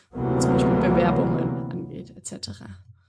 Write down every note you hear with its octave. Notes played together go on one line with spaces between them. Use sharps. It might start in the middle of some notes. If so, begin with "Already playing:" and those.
D2 C3 E3 F#3 A#3 B3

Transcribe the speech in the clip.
um zum Beispiel Bewerbungen angeht, etc.